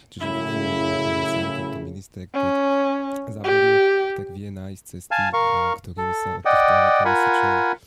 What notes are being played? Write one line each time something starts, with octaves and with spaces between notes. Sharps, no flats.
F#2 A2 C#3 E4
C#4
G4
F5 G#5 A5
A#4 F5 C#6
A4
D5 D#5 F#5 G5
F4 A#4 F#5 G#5 B5